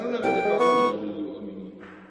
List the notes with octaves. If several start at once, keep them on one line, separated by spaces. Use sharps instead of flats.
C2 G5
G#3
B3 C#6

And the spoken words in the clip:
Non avete paura degli uomini,